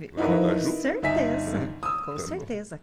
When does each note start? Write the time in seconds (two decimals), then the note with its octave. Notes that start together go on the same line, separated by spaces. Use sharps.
0.17 D#4 E4 F#4 A#4 B4
1.02 G1 D#4 E5 G#5 B6
1.83 D#6 E6